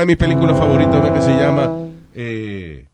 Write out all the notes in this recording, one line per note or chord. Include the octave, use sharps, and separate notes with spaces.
G1 E2 C#3 E3 C4